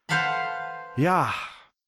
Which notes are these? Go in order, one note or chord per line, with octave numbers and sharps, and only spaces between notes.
B4 C5 F5 F#5 A5 B5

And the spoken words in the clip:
Ja,